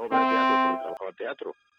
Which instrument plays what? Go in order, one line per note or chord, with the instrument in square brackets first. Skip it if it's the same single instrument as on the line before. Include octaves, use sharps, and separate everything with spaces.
[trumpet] C4 [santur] E5 G5